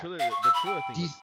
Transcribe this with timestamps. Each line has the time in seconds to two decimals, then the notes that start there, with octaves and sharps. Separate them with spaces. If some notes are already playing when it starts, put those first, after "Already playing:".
0.19 F5
0.31 C#6
0.42 E6
0.54 B5
0.66 G5